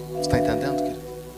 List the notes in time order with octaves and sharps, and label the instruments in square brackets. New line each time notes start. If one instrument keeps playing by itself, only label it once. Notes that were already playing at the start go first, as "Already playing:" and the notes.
[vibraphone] D4 B4 E5 F5